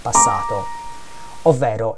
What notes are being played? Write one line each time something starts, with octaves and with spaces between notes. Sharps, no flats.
A#5 D6